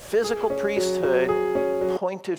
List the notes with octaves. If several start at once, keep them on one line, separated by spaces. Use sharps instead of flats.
G#4
C#4
F#3
F#3
G#4
C#4
F#3